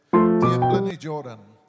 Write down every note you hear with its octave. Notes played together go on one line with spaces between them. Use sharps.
F3 A3 C6
B2 D6
G5
G3